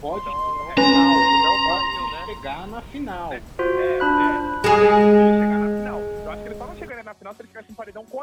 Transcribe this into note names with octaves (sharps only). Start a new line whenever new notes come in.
C6
C#4 B4 G#5 A#5
F4 F#4 C5
D4 B5 F#6
G#3 G#4